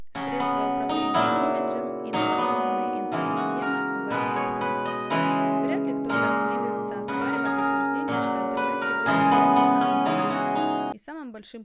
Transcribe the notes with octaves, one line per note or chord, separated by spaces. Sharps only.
C#3 F#3 C#4
B3
D#4
A#2 F#3 E4
A#2 F#3 D#4
B3
C#3 E3 G#3 A#3
F#4
A#4
B2 G#3 B4
C#5
B4
D#5
C#3 E3 G#3 B4
A#2 G#3 A#4
C#3 F#3 B4
A#4
A#4
G#4
A#4
A#2 F#3
B4
A#4
C#3 E3 G#3 G#4
B3
B3
C#4
C#3 E3 G#3 D#4
G#4
F#4
D#4